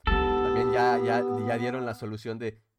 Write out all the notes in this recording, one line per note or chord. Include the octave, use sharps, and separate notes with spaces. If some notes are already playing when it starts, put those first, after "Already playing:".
B3 D4 D#4 G4 A4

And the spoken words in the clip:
También ya, ya, ya dieron la solución de